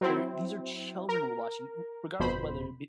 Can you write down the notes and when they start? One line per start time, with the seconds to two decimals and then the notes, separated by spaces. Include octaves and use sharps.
0.01 F#3 C4 E4
1.09 A#4
2.19 G1 F2 B2 C5 B5